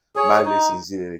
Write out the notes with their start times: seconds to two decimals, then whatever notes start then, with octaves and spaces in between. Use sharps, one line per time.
0.16 G#4 C#5
0.45 D#4